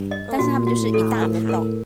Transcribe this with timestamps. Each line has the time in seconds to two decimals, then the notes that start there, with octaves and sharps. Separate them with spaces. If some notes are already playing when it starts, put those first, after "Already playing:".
Already playing: G2
0.11 D#5
0.39 A#2 F#4
0.67 F#4
0.80 A2
0.94 A4
1.22 A#4
1.49 A#4